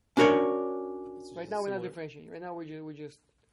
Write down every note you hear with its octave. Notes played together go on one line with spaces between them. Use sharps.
C#4 D4 F#4 A#4 C#5 D5